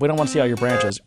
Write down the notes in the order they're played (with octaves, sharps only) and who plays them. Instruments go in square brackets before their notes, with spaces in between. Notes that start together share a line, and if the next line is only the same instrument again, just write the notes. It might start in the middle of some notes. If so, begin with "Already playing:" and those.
[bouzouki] C4
F#4
[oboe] G#4 [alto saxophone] C5 [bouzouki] F5